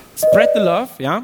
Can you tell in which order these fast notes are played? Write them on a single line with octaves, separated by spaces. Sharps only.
D#5 B4 D5